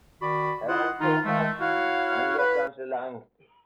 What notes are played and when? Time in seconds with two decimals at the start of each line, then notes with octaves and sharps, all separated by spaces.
0.21 D#3 F#4 D5 B5
0.68 E4 F4 C5 D#5 F#5
1.01 D#3 D#4 F4
1.25 D#3 G#3 A3
1.60 E4 F#4 C#5 F5 F#5
2.38 B4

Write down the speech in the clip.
han Thomas, han gikk han så langt